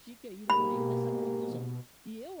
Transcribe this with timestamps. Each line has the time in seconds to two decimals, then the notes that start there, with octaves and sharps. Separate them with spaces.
0.50 G#2 B2 A#3 G4 B5